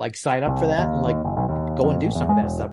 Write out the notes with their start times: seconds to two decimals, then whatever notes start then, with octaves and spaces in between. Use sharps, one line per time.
0.47 C2
0.78 D#2
1.05 D#2
1.24 F#1
1.37 B1
1.49 D#2
1.83 F2
2.03 A1
2.15 E2
2.29 G#3
2.42 E1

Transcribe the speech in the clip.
Like sign up for that and like go and do some of that stuff?